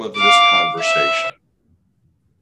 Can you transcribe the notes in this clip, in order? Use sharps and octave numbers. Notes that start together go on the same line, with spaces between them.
F5 D6
E5